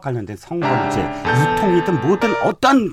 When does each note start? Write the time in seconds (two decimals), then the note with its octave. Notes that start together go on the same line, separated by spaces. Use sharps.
0.61 G#2 C#3 D4 G4 E5 A#5
1.25 E2 A4 G6
2.21 A#4 D5 D7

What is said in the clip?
관련된 성범죄, 유통이든 뭐든 어떤